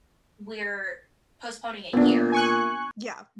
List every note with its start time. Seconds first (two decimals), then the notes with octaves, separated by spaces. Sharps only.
1.93 A#2 B3 D4
2.32 G#5 C#6 F#6